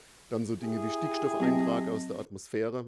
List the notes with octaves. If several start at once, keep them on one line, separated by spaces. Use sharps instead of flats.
E4 G4 G#4
F#3 C4 A#6